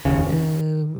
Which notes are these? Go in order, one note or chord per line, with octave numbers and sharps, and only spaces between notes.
F1 D#2 C#3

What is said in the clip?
e,